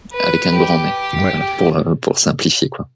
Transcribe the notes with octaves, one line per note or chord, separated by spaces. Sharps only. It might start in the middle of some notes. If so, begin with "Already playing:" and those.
B4
G4
G4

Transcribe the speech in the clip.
avec un grand mais. Ouais. Voilà, pour, euh, pour simplifier, quoi.